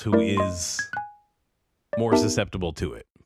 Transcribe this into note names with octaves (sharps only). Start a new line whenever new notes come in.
A3 E4 A#4 D5
D#5 C6
G#6
G#5 F#6
D5
B3 D#4 G4 A#4 E5 A5